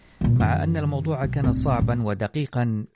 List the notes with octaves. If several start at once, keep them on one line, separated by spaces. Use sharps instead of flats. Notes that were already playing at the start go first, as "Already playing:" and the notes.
C#2 A#2
F#2 D#3
B1
D1 C2
C2 A2